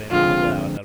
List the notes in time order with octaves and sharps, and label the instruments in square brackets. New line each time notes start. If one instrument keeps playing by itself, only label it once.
[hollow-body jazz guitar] F2 D3 G#3 C4 [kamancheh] F4